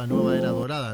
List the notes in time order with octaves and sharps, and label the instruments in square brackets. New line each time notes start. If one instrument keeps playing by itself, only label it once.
[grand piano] F3 A3 C4